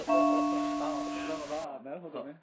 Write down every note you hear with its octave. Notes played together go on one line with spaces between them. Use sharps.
D4 E5 F5 A#5 C#6 E7